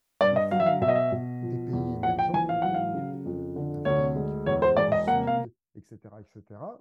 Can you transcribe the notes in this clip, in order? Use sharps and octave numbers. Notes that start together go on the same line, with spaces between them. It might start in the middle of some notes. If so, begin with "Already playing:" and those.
G2 D5
D#5
F#3 F5
E5
F5
B2 E5
D#5
E5
B2
F3
E2
A#1 F#5
G5
E3 G#5
F5
F#3 F#5
F5
C#3
F2
D3
D2 C#5
G#3
E2 C#5
C5
E1 D5
D#5
A#3 F#5
F5